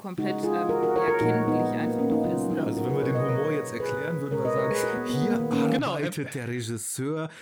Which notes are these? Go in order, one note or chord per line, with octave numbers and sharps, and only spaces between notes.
C#3 G#3 D#4 F#4
F4 G#4
F#4 A#4
F#4 A#4
A#4 C#5
F#4 A#4
A#2 F3 G#3 D#4 F#4
B3 D#4
A#3
B3
A#3 C#4
B3 D#4
C#3 F#3 A#3 C#4 F4
D#4 F#4
F#4 A#4
G#4 B4
A#4 C#5
B4 D#5
B2 A#3 A#4 C#5
G#4 B4
A#2 G#3 A#4 C#5
B4 D#5
A#4 C#5
G#4 B4
F#4 A#4
B3
B3
A#3
D#3 A#3 B3
A#3 C#4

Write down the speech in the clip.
komplett ähm, ja kindlich einfach noch ist. Ne? Also wenn wir den Humor jetzt erklären, würden wir sagen, hier Genau, arbeitet der Regisseur